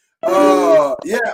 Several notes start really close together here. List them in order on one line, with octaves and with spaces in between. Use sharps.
E5 F4 C#5 D4 G#4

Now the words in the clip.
Uh yeah,